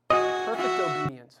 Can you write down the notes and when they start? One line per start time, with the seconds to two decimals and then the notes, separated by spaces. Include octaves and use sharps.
0.10 F#4 D#5 G#5
0.57 F#4 E5